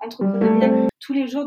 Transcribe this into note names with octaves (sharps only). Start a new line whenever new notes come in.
G3
A3
C4